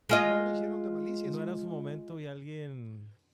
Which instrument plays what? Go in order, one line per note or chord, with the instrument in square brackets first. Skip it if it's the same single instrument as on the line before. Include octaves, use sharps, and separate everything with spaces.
[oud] G#3 F4 D#5